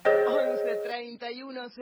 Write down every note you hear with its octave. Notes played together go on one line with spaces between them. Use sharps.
G#4 C5 C#5 D#5 G5